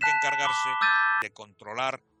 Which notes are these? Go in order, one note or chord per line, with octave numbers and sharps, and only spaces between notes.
A5 F#6 B6 E7
B5 D6 G7
D6 E6 G6 A6 D#7